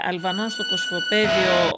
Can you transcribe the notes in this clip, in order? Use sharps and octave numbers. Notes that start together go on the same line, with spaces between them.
F#6
E2 G#3 E5